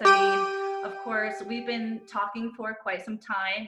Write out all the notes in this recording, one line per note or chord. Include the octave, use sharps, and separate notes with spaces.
G4 G5 D#7